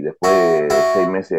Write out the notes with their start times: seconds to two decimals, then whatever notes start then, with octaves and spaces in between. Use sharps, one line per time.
0.24 E4 F#4
0.70 E4 F#4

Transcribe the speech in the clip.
después de seis meses